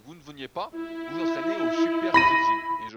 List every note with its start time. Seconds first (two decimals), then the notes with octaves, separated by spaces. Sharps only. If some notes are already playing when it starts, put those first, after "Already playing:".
0.74 E4
2.14 B5 A#6 D#7